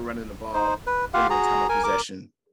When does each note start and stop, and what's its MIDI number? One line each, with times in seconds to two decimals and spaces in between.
0.54 0.74 63
0.54 0.74 72
0.87 1.05 71
1.14 1.27 65
1.14 1.27 67
1.14 1.27 77
1.14 1.27 78
1.30 1.67 66
1.30 1.67 68
1.30 1.67 82
1.69 1.83 70
1.69 1.83 80
1.84 2.01 70
1.84 2.01 86